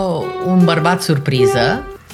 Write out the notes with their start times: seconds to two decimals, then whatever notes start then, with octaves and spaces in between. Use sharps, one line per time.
0.21 F#4
0.60 G4
1.38 G4